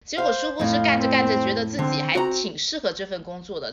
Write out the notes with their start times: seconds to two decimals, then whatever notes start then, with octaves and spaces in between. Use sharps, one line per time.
0.18 C5 F5
0.60 F2 A2 F5
0.99 C4
1.79 D3 C4
2.15 C4 F#4 A#5